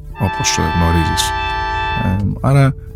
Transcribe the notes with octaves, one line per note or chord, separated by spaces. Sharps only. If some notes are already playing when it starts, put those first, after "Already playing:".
E4 G4 A5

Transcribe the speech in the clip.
όπως ε, γνωρίζεις. Ε, άρα